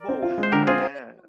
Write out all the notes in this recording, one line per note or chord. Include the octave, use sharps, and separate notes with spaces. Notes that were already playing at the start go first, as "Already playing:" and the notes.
Already playing: A#4 D5
C4
F4
G#3
C5
D3 G4 A#4
C4 F4 G#4